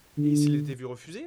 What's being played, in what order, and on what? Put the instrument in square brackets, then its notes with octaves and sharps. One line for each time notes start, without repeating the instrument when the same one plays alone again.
[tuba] D3